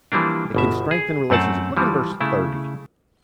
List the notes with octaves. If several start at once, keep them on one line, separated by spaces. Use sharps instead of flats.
E3 F3 G3 A#3 D4
G1 B2 E5
G#4
F#2 A3 C4 F#5 A5
E3 F3 G3
C#3 A3 E4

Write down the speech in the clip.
It can strengthen relationships. Look in verse 30.